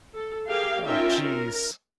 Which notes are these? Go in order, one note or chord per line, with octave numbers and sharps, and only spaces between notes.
A4
G4 G#4 A#4 F5 G5
C#4 D#4 F4 A#4 E5 G5
A#4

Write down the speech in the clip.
Oh, jeez.